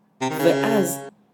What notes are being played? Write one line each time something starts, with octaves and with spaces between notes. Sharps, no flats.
C3
D#3
C#3